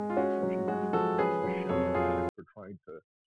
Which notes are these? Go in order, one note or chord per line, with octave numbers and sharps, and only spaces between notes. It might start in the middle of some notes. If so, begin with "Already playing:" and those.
Already playing: G#3
F4
C#4 F#4
F#3
G#3 F#4
F3 F#4 A4
C#4 G#4 B4
F#3
F2 A4 C#5
F2 F4 G#4